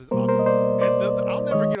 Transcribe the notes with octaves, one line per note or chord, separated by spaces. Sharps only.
B2 G3 A#3 A#4 C5
A#4 C5
D#5
C5 D5
C5 D5
D#3 G#3 C#5 D#5